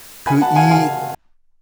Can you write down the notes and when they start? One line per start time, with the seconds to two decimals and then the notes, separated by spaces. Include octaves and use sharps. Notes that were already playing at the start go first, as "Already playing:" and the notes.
0.27 G#5 B5
0.41 F#5 A5
0.56 F5 G#5
0.71 F5 G#5